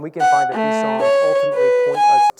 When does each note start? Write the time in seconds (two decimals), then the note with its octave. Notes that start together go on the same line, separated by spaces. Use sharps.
0.21 F#5
0.54 A3
1.01 C#5
1.54 B4
1.96 G#5